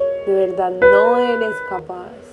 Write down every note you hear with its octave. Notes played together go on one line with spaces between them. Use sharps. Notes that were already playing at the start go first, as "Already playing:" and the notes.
Already playing: C#5
B4